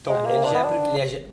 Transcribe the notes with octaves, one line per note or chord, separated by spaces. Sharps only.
G#3
A#3
D4
B3
D4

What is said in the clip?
tal ah, modo. Ele já é privilegiado,